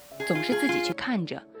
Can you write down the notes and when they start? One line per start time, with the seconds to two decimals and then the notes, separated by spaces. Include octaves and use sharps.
0.20 G#4
0.35 F4
0.52 G#4
0.69 F4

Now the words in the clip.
总是自己去看着，